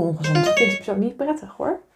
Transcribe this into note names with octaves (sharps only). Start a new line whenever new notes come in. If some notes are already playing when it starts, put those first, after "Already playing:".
C5
F4
D#5
C#5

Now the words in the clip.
ongezond. vindt die persoon niet prettig hoor.